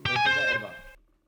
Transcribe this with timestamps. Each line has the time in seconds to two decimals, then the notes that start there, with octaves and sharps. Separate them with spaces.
0.06 G4
0.16 G#5
0.26 C5